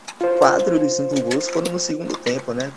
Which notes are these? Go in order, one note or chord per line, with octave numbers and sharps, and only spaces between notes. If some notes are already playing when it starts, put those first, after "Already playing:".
F4 C5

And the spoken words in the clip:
quatro dos cinco gols foram no segundo tempo, né?